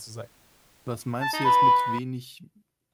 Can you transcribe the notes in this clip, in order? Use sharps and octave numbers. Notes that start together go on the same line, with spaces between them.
A5
D#4
B4